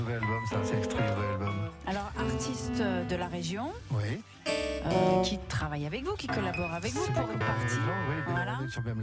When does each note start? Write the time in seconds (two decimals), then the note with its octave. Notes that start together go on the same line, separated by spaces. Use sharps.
0.23 B5
0.51 G#3 B3 C4 A4
0.95 B3 A#4 C#5 F5
1.16 C5
1.46 E3 C#6
2.14 C3 A3 B3
2.61 B3
4.46 A3 D4 D#4
4.91 A#2 F#3
6.28 C2
6.54 D#7
6.96 G#4
7.16 E4
7.41 A2
8.36 G6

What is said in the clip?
nouvel album, ça, c'est extrait du nouvel album. Alors, artiste de la région, Oui. euh, qui travaille avec vous, qui collabore avec vous pour une partie. Mauvaise Langue, oui, voilà. on est sur le même